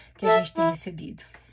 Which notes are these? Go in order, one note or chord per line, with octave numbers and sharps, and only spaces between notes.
A4 E5
E4